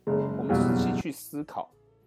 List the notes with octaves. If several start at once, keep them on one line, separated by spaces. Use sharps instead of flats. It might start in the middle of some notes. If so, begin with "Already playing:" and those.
F#1 G#3
E2 B2 F#3 G3